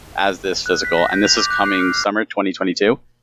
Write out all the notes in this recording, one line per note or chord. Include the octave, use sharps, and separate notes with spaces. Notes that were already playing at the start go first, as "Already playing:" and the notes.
F#6
B6
A#6
G6
F7
D6
F#6
C7
F6